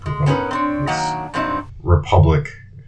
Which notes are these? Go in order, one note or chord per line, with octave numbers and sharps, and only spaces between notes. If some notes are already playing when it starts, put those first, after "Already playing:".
G#3
B3 C#4 D#4 A#4 B4
C4 D4 C#5
D#3 F#3 A#3 D4 F#5 A#5
G2 C3 F#3 C4 D4 D#4